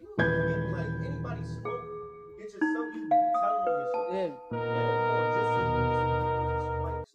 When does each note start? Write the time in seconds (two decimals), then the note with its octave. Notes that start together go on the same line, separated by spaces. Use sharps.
0.18 D#1 E3 B4 G6 G#6
1.65 G#4
2.61 D#4
3.11 F5
3.34 D#6
3.67 B4
3.94 A5
4.51 A#2 B3 D#4 A#4
5.57 D#2 B2